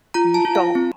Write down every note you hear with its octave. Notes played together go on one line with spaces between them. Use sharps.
F4 A#5
A5
F4
F5
C4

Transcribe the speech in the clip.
qui sont